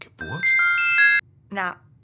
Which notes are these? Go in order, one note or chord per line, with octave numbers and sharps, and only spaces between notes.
G6
C7
F6
E7
G#6